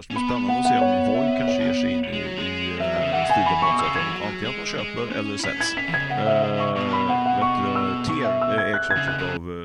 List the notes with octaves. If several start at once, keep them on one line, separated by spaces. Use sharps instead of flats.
C#4
B3 B5
B3 F#5
F#5
C#5
E5
C#5
G#3
F#3
G#3
F#3 E5
E5
C#3
E3 F#5
C#3
G#5
E3 B5
C#6
B2
E6
C#3
E3 G#6
F#3
G#3
G#3
C#4
E4
C#4 B6
E4 G#6
C#4 B6
E3
C#3 G#6
F#5
E5
E5
C#6
B2 C#6
B5
F#5
F#5
C#6
E6
C#6
E5
E6
G#6
F#6
G#6
C#3
F#6
C#3